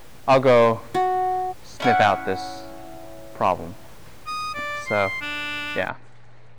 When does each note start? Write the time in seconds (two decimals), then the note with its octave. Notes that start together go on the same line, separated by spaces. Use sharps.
0.94 F#4
1.80 C#4 E4 F#5
4.26 D#6
4.54 D5
4.86 C6
5.21 D4